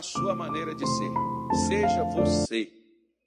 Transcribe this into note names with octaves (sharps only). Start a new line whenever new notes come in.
C3 E3 A3 C4 D6
D6
C3 E3 A3 C4 C6
B5
F2 D3 A3 C4 A5
F5
F2 D3 A3 C4 D5